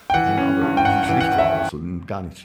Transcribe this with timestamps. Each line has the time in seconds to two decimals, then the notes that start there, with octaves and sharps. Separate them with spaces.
0.10 G5
0.14 E3 F#5
0.38 C#4
0.62 G2
0.77 G5
0.85 G2 F#5
1.03 F#5
1.09 E3
1.21 F#5
1.32 E3
1.38 E5